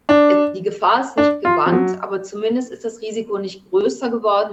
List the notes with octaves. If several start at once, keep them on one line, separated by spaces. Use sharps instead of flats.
D4
D4
F4
F3
F#3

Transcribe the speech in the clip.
die Gefahr ist nicht gebannt, aber zumindest ist das Risiko nicht größer geworden.